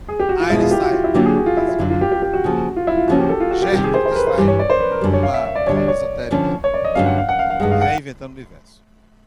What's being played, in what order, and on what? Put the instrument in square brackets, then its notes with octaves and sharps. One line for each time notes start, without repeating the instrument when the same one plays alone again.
[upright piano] G#4
G4
F#4
F4
[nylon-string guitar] E2 B2 G#3 [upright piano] E4
[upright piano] F4
G4
F#4
F4
E4
[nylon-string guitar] D3 F#3 A#3 D4 F4 [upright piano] G4
[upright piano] G#4
F#4
F4
E4
E4
[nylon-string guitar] F#2 D3 F#3 [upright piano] F4
[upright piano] F4
G4
G4
G4
F#4
[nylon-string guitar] C#3 F3 A#3
[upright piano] F4
E4
F4
[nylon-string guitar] D#2 C#3 F3 A#3 C#4 [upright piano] F#4
[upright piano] G4
A4
F4
F#4
G4
[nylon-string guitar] C3 D#3 G3 [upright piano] G4
[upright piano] G#4
C5
C5
A#4
B4
C5
[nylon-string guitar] G2 E3 G3
[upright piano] C#5
D5
C5
B4
A#4
[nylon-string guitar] F#2 D3 G3
[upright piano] C#5
F5
E5
E5
D5
[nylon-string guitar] D2 D3 G3 [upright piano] C#5
[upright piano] D5
C#5
[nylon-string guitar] D3 F3 A3 C#4
[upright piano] C#5
D5
D#5
[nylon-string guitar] G2 D3 F#3 A3 C#4 [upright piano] F5
[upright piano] F#5
F5
F#5
F5
F5
[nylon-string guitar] G2 D#3 G#3 [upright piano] F#5
[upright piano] F5
F#5